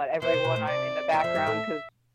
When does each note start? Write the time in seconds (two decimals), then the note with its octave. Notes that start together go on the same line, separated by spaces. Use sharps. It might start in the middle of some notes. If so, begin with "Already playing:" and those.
0.22 E2 E3 C5
0.34 C3
0.45 B2
0.56 A2
0.67 C3 D5
1.13 E2 E3 E5
1.24 F2 F3
1.35 G2 G3
1.46 A2 A3